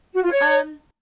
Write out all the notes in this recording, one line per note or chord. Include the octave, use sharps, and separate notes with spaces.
F#4
F4
C#5